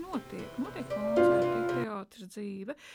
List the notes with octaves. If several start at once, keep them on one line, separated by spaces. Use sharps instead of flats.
C3
E3
C3
G3
C3 F4
E3
C3